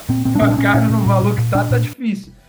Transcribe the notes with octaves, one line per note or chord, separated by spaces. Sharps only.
A#2 C4
A#2 C4
D4
A#2 C#4
D4
A#2 C#4
A#2
A#2
A#2
A#2
A#2
A#2 D4
A#2